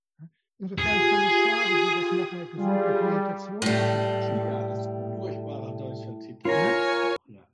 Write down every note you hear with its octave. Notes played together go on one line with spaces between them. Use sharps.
F4 G4 G#4 D#6
G3 F4 G#4
A2 G3
F4 A#4 C#5 G#5 A#5